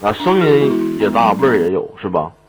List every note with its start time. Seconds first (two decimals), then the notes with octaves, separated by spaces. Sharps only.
0.20 D4
0.26 E4
0.34 F#4
0.41 E3 G#4
0.52 E4
0.61 G#3 B3 D4 F#4
0.70 E4
0.81 E3 E4
1.00 G#3 B3 D4
1.19 F#3
1.39 B3 D4